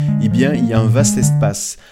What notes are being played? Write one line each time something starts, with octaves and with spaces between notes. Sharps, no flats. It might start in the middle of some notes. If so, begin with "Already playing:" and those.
Already playing: D3
G#3
F3
A#3
A#2
G#3
D3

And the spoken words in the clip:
eh bien, il y a un vaste espace.